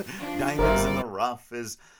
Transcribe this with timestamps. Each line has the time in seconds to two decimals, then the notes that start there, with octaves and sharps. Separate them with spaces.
0.19 F3 D4
0.59 G1 G3 A#4 C5 D5 E5